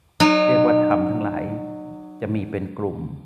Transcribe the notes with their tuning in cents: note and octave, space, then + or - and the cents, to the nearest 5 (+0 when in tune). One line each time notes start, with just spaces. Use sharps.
F#3 +0 D#4 -35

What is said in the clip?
เรียกว่าธรรมทั้งหลายจะมีเป็นกลุ่ม